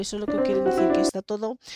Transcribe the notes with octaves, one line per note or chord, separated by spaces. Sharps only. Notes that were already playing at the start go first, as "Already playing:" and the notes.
D4
C4
G4
F#4
E4
D4